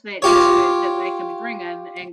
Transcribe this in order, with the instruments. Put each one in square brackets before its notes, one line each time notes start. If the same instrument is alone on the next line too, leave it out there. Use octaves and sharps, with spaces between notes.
[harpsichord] F4 G4 C#5